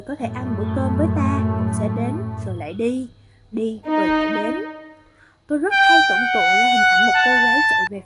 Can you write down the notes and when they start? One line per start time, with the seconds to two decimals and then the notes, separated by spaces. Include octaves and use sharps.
0.19 F#2 A2 A3
3.86 D#4
5.72 G5
6.10 F#5
7.15 A5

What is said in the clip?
có thể ăn bữa cơm với ta cũng sẽ đến rồi lại đi Đi rồi lại đến. Tôi rất hay tưởng tượng ra hình ảnh một cô gái chạy về